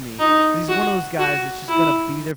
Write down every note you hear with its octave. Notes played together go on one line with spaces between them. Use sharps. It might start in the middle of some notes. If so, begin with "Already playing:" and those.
D#4
F#4
F#4
E4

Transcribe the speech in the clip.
me because he's one of those guys that's just gonna be there.